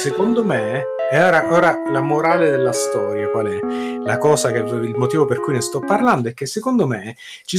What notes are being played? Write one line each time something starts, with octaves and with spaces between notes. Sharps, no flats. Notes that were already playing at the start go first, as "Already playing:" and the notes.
Already playing: F#4
A4
C5
E5
E4
E4
C#5
G#4
G#4
B3
D#5
G#4
G#4
F4
C#4